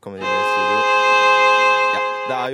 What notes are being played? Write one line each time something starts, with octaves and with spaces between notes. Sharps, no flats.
G#4 C5